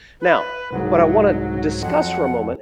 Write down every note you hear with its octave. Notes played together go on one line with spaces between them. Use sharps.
B4
C2 G#2 F#3
F2 F#5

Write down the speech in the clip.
Now, what I want to discuss for a moment